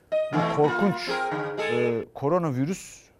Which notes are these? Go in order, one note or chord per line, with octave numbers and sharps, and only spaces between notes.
D#5
B2 E3 A3
A#3 F4
C4 G#4 A#4
D3
G#3 G#4 A4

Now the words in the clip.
bu korkunç e, koronavirüs